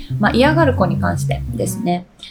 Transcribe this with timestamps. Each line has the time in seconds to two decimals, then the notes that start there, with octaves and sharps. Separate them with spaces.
0.10 C3
0.28 D#2 D4
0.45 C#3 C4
0.54 D4
0.62 F#2 C#4
0.71 C4
0.79 C#3 G#3
0.88 G3
0.96 F#2
1.14 C#3
1.30 C2
1.48 A#2
1.61 G3
1.66 F#3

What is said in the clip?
まあ嫌がる子に関してですね。